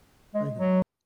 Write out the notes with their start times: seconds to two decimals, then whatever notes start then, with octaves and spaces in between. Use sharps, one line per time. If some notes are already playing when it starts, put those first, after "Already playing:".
0.35 G#3
0.59 F#3